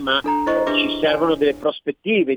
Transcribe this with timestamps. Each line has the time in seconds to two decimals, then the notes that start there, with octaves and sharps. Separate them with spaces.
0.24 D4 A4 A#5
0.46 E4 A4 C5 D#5 C#6
0.67 D4 G4 G#4 B4 E5 D6
1.07 C#5 G#5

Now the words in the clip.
ma eh, ci servono delle prospettive